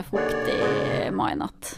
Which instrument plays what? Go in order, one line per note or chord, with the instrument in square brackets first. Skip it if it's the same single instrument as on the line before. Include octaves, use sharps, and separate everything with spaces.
[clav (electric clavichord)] D#2 G#4 F#5 [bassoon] D3 [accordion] C#5 D5
[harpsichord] C#3 [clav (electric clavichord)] G#3 F#4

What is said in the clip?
fuktig mainatt.